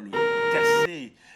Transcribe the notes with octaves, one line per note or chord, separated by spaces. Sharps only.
A#4